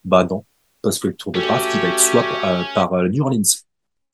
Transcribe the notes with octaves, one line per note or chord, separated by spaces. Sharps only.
A3 C#4 F#4 G4